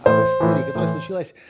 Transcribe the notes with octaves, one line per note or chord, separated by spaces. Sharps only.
A2 E3 C5
A2 E3
A2 E3